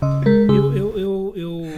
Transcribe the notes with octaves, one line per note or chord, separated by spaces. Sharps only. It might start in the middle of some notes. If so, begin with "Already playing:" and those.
C#3 D#5
G#3 A#4
C#3 G#4